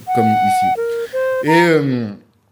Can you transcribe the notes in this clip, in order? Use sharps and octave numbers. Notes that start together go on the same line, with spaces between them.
F#5
A#4
C5
A#5